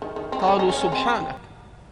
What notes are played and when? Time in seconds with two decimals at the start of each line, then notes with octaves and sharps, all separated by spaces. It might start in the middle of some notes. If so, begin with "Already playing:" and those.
0.02 D#3
0.16 D#3
0.32 C4
0.40 D#4
0.48 C#4
0.59 D#4
0.70 C#4
0.81 C#4
0.92 C4